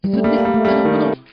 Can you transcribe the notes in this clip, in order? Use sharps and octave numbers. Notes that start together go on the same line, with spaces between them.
G3
A3
G3 A#3
G3
A3
G3
D#3